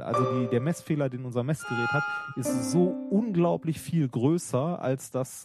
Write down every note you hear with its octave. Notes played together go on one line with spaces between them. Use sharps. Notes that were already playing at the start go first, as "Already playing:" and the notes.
G4 C5 D5 D6
G#4 F6
C4 D4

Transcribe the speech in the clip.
Also die, der Messfehler, den unser Messgerät hat, ist so unglaublich viel größer als das,